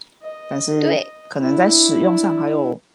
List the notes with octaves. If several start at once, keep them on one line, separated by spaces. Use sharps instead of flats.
D#5
D4 E4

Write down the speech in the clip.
但是，对，可能在使用上还有